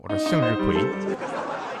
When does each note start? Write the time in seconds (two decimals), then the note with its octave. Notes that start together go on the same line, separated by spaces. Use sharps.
0.09 D#4
0.26 D#4
0.42 C5
0.59 G3
0.75 A4
0.92 G3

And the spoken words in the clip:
我说向日葵。